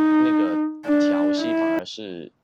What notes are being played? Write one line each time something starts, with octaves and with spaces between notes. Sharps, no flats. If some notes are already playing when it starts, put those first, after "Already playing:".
Already playing: D#4
D4
E4